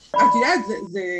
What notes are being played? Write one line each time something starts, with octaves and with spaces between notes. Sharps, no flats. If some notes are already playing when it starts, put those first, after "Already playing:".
D5 B5